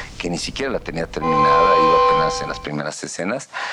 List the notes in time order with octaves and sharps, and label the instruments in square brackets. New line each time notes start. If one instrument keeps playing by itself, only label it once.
[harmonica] B4 G5 C6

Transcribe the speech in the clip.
que ni siquiera la tenía terminada, iba apenas en las primeras escenas,